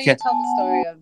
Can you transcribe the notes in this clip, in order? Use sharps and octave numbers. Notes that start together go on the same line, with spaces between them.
A5
B3 G#5
F#5
D4 F#4 F#5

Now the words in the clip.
tell the story of.